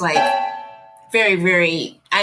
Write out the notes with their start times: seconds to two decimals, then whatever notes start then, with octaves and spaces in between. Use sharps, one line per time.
0.15 C#5 E5 G5 A5